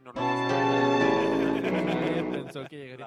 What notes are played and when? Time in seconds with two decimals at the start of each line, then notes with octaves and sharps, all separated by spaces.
0.16 B2 C#4 E4 A5
0.49 C#3 F3 G4
1.00 A1 B4 D5 G#5
1.63 B1 E3 F#3